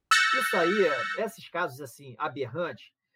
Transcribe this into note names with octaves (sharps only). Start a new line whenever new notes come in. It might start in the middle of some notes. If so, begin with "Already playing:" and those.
E6 F#6 G6 A6 A#6 C#7